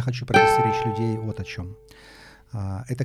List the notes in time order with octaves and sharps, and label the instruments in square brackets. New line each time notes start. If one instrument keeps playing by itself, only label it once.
[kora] A4 G5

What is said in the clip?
хочу предостеречь людей вот о чем. Эта